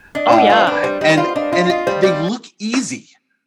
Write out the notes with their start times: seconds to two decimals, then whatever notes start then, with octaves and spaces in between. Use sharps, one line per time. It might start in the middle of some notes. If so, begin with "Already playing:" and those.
0.15 D4 D#5
0.32 D4
0.49 F4 B4
0.60 C5
0.67 D4 B4
0.83 G3 C5
1.01 G3 D#5
1.17 F4 F5
1.35 D4 D#5
1.52 F4 D#5
1.65 F5
1.70 F4 D#5
1.87 G3 C5
2.03 G3 D5